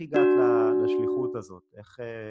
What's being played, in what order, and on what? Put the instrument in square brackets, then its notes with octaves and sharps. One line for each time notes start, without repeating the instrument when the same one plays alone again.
[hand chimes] D4 F#4